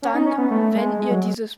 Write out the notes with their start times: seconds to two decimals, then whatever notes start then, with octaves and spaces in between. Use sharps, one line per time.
0.02 C#4
0.14 D#4
0.26 C#4
0.38 B3
0.51 A3
0.75 G#3
0.99 G#3
1.11 F#3